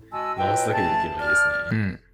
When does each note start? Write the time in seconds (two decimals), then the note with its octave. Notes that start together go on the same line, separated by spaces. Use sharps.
0.12 G#3 F#4 D#5 G#5 A5 E6
0.38 A2 F4 B4 D#5 G5
0.73 A3 C#4 G#4 A5
1.19 D5 F6